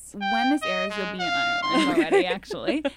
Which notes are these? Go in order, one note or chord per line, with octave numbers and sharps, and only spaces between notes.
G5
D#5
G#3
F5
C6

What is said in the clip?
When this airs, you'll be in Ireland already, actually.